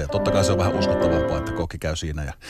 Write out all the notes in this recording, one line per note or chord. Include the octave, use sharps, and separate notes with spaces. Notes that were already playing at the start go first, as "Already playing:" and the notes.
D4
G3
C4
A#2
C4
G3
D4
A2 C4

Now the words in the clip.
Ja totta kai se on vähän uskottavampaa, että kokki käy siinä ja